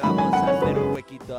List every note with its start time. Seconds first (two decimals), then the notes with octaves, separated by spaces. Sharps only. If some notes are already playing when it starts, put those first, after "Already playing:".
0.03 G#2 D#3 F#3 B5
0.18 G#5
0.33 F#5
0.47 C#5
0.61 F#2 C#3 G#3 B4
0.76 G#4